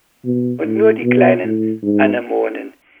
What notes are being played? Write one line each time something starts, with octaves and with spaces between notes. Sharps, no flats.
B2
A2
B2
A2
G#2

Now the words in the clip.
Und nur die kleinen Anemonen,